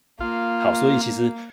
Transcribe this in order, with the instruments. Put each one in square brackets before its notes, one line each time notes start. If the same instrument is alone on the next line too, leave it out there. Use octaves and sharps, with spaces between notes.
[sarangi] A#3 [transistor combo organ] F4